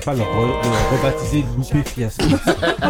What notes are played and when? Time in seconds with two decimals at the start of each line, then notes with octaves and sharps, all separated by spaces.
0.16 D#3 C5 D5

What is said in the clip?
pas le, re- le rebaptiser Loupé Fiasco